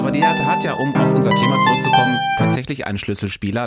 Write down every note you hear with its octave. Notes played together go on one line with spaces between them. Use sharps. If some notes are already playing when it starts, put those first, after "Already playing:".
Already playing: D#3 G3 B3
A5
C3 D#3 G3
B5
C6
C6
A5
A5
G5
A2 E3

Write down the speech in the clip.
Aber die Hertha hat ja, um auf unser Thema zurückzukommen, tatsächlich einen Schlüsselspieler.